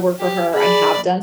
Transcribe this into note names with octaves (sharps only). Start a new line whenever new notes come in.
G4
G#4 D5 B5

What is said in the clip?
work for her. I have done